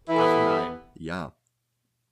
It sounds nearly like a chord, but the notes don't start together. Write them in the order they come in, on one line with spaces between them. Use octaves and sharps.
E4 E3 A4 G4 B3